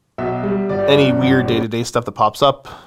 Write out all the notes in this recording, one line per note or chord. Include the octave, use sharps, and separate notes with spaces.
B1 E5
G3
G1 D5
F#2
G1
C#3